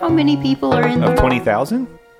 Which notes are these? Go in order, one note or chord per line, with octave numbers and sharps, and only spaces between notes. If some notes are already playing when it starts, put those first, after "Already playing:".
Already playing: F#3
C#3
D#3 F#3
G#3
E3
B3
G#3
F#3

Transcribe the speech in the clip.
How many people are in of there? 20,000?